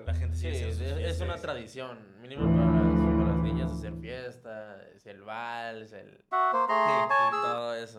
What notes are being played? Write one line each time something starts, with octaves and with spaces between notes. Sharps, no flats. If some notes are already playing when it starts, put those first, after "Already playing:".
E2
D2 A2 E3 F3
F#4 E5 F#5
A#3 C5
A3 G#4 A#5 C6
C#5 G#5 A5
G#4 E6